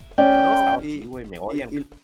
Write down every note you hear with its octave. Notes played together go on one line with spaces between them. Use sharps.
C#4 D5 G5